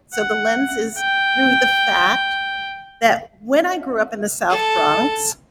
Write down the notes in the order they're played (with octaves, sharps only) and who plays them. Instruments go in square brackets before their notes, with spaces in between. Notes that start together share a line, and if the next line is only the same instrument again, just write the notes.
[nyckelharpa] F#5
G5
[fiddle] A4